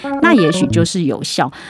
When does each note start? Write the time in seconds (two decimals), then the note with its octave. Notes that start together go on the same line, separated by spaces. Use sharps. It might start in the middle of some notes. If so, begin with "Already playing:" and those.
0.04 C#4
0.23 A3
0.38 D5
0.54 F#3
0.70 A2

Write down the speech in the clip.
那也许就是有效。